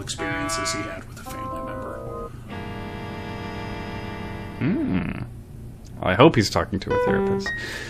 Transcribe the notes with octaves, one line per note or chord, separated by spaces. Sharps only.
E3
C4
E4
B4 D#5
A#2
G#3 G#4
G2 E3 G#3 A#3 D4
B4
G3
A#6